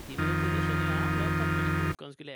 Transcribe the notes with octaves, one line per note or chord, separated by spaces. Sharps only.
F2 D#3